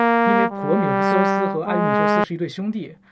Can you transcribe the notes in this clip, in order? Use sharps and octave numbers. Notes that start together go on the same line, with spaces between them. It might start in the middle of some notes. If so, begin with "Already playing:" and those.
Already playing: A#3
G3
G#3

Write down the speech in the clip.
因为普罗米修斯和艾比米修斯是一对兄弟。